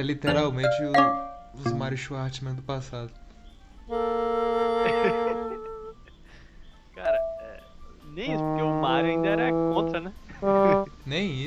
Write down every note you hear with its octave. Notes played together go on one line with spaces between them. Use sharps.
E2 D4 F6
D5 F5
C#4 C#5 F5 D6 C7
A#2
A#3 A4
E5
D#3
E3
G3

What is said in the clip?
é literalmente o, os Mario Schwartzman do passado. Cara, é, nem isso, porque o Mario ainda era contra, né? nem